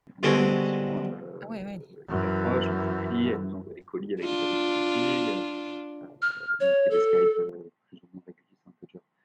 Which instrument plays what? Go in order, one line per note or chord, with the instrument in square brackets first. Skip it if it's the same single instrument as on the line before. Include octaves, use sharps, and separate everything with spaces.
[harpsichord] B2 D3 G3 G#3 C4 C#4
[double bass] F#2 E3
[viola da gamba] D4 F4
[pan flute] F6
C#5
A4